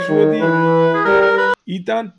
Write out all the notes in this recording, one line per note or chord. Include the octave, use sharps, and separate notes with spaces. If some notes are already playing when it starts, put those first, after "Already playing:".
Already playing: C#5
D#3
E3 B4
G#4
G3 A#4
A#4
B4